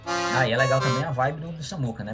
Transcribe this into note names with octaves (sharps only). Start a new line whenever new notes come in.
F3 C#4 F4
C#5
G3 C5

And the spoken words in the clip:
Ah, e é legal também a vibe do, do Samuca, né?